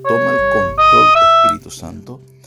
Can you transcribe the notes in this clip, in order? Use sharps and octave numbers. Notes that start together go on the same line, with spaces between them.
C#5
D#5
E5